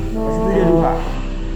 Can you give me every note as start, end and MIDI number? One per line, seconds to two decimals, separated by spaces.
0.11 0.83 57
0.51 0.99 52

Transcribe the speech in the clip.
Lepas itu dia duha.